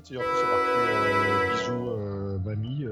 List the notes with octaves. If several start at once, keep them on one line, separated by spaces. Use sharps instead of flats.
F#2 E4 B4